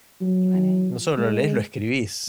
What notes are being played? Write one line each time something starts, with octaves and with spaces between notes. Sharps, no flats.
F#3
G#3